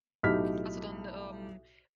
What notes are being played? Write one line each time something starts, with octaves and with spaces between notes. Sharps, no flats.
B1 A2 D#4 G4 F6 B6